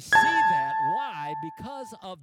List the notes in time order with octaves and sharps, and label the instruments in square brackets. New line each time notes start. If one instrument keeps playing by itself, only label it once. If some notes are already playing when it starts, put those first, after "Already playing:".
[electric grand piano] A5 G#6